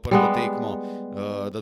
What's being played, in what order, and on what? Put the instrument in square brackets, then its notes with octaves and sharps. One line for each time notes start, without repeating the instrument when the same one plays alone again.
[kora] G3 G#3 B3